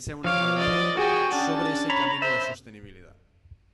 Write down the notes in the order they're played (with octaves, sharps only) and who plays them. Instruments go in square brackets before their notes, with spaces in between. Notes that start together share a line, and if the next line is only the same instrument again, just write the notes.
[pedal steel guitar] F3 C#5 [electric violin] F5 D6
[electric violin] D5 D#5
[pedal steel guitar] F#4 [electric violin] G#4 G5
[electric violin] C#4 A5 [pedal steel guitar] D4
[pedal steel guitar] C#5 A#5 B5
[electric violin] C5 [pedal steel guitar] E5